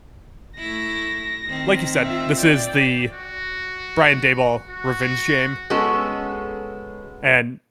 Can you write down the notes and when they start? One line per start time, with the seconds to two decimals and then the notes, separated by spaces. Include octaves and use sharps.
0.58 A3 E4 A#6
1.48 D#3 C4
2.04 F4 E5
2.40 D5 G5
3.13 F#4
4.68 F#4
5.70 G#3 B3 C#4 F#4 A4